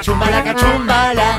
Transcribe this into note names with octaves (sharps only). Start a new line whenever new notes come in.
G#3
C#4
D3
B3